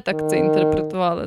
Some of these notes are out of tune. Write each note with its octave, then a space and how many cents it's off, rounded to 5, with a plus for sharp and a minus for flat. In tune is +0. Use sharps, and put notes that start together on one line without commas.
D#3 -10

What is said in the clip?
так це інтерпретувала,